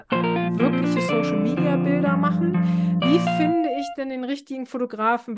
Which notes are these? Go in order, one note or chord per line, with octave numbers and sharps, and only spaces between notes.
A#2 F3 C5
A#4
F4
A#2 F3 A#3
C4
D4
C5
F2 D3 F3 D5
F2 D3 F3
G2 F3
G2 F3
A#2 F3 D5
F5